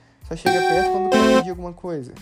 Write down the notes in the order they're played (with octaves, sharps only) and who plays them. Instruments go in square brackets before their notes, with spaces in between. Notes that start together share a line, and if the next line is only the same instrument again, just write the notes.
[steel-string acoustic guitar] F#4 [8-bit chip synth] G5
[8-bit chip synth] A3 C4 C5